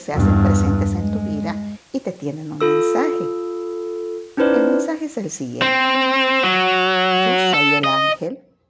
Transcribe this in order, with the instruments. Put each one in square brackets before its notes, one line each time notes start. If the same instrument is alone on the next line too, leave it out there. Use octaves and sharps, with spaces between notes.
[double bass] E2 G2
G#3
[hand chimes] F4 A4 E6
C#4 D#4 E4 B4 C5 D5
[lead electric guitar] C4
F#3
A4
D#5